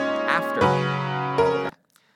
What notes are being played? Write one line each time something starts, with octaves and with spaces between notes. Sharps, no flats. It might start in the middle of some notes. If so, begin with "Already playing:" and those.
Already playing: A#2 G#3 C#4 D#4 C#5 D#5
C#3 F#3 C#4 B4
A#4